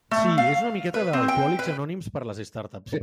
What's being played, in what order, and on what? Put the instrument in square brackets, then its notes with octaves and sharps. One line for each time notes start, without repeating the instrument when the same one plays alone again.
[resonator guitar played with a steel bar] A3
F5
B4
C4
G5
B4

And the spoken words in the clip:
Sí, és una miqueta d'alcohòlics anònims per les startups, Sí.